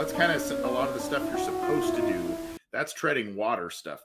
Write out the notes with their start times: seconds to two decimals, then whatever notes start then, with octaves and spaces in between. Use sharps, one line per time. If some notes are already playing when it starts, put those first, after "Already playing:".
Already playing: A#3 C#4
0.09 D#4
0.15 D4
0.36 C#4
0.50 C#4
0.58 B3
0.65 C4
0.78 C#4
0.99 D4
1.20 E4
1.34 F#4
1.49 F#4
1.63 F4
1.73 F4
1.83 E4
1.94 D#4
2.00 F4
2.05 E4
2.26 E4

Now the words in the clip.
That's kind of a lot of the stuff you're supposed to do. That's treading water stuff.